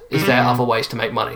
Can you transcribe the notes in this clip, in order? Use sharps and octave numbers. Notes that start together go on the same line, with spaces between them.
D#3
G3
B2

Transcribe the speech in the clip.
Is there other ways to make money?